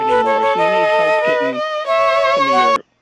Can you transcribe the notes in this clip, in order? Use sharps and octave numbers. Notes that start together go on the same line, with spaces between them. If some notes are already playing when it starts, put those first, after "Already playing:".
Already playing: A4
B4
C#5
C#5
D#5
B4
D#5
C#5 E5
F#5